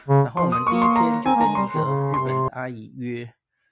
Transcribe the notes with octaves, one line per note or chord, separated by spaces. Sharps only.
C#3
F3 C6
D#6
A#3 C#6
C6
A#5
C4 G#5
A#3
A#5
G#3
G3 C6
D#3
C#3
C3 C6